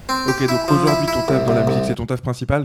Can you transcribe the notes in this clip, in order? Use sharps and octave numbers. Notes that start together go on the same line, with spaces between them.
C4
G4
E4
F3
E4
E4
C2
C2
C2